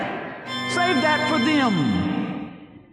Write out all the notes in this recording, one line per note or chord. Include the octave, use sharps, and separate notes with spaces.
G2 B2 G5 C6 A6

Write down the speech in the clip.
Save that for them.